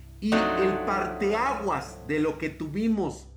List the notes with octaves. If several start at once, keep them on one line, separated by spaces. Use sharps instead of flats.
F3 F#3 A3 C4 D4 D#4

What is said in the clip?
Y el parteaguas de lo que tuvimos